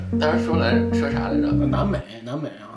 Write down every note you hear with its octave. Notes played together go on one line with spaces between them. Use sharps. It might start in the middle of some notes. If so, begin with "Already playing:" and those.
Already playing: F#2
A#3
A#3
F#2
A#3
A#3
C2
D4
C2
C2